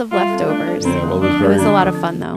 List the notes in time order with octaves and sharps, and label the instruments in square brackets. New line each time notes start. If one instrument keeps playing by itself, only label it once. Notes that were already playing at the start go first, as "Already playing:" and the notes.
[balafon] G3 [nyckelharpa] F4
[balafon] C4 A4
[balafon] A3 [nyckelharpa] D4
[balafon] C4 A4 D5
[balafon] D3 [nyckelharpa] C4
[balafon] F3 A3
[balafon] F3 [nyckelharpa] D4
[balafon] A3 C4
[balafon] D3 [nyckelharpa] D4
[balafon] F3 C4 F4 A4
C4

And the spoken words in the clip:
of leftovers. yeah, well, it was very. it was a lot of fun though.